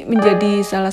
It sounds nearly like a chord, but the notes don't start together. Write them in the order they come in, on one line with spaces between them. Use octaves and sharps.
G5 D5 G#4 D#5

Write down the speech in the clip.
menjadi salah